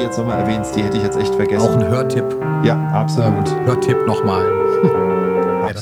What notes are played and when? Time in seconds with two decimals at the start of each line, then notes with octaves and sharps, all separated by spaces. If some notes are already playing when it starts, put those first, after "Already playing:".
Already playing: C2 C5
0.30 C2
0.72 G3
1.14 G3
1.56 A3 A4
1.98 C3
2.41 D#3
2.83 D#3
3.25 D3 G4
3.46 F#4
3.67 G3 F#4
3.89 A4
4.09 G3 A4
4.23 A#4
4.35 A4
4.47 G3 A#4
4.60 A4
4.72 A#4
4.85 A4
4.94 F#2 A#4
5.10 A4
5.24 A#4
5.35 C4 A4
5.49 A#4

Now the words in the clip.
jetzt nochmal erwähnst. Die hätte ich jetzt echt vergessen. Auch ein Hörtipp. ja, Ähm, absolut. Hörtipp nochmal. Wer das